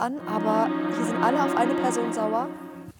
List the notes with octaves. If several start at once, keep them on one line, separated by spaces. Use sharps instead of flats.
F3 F#3 C#4 D#4